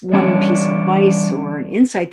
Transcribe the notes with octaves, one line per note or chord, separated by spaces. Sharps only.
E3 G3 C#4 D4 C#5 D5